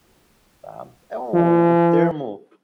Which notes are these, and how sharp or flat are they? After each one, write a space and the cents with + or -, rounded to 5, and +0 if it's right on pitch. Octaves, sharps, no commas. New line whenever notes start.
F3 -45